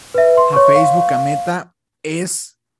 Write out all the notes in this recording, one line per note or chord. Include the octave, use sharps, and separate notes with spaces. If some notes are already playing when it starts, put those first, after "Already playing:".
B4 E5
C6
C#5 C#6
F5